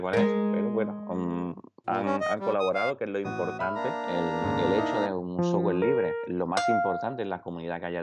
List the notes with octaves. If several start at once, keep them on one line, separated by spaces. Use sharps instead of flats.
G#3 A#4
A#2
C#4
D#5
G3
D#6
F5
A1 F#4 D#6
E5 B5 F6
A#3 D4 A#5
D#2 G#2 C#3
D#4 E4
F3
A#4
F5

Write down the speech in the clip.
cuál es. Pero bueno, um, han, han, colaborado, que es lo importante. El, el hecho de un software libre, lo más importante es la comunidad que haya